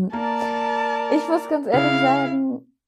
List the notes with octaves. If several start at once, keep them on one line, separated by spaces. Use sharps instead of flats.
A#3 A#4 D5 A5
C#3 E4 F5